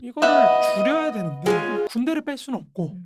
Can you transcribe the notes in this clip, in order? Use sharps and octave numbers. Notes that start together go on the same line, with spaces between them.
B3 D#5 E5 F#5
G#3 A#3 C#4 F4